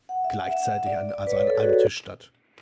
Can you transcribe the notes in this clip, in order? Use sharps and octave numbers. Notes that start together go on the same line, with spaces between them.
F#5
E5
E5
E5
F#5
E5
D5
D5
B4
C#5
A4
G#4
F#4